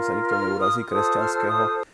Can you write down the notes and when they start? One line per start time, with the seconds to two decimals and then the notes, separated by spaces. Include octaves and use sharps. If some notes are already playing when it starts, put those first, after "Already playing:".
Already playing: F4 A#4
0.31 F6
0.60 D#6
0.89 F4 A4 C5 D#6
1.19 F6
1.48 D#6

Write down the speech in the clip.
sa nikto neurazí, kresťanského,